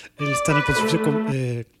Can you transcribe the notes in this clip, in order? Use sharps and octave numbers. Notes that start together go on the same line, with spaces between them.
D5
B4
A3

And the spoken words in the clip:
Él está en el pontificio, eh,